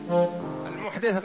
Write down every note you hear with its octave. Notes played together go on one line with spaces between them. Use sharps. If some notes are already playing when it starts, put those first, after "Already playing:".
Already playing: D3 G#3 D4 F4
F3
F2 C3 D#3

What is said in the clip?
المحدث